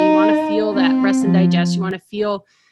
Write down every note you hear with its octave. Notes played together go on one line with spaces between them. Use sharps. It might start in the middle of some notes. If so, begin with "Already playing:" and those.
Already playing: D#4
C4
F3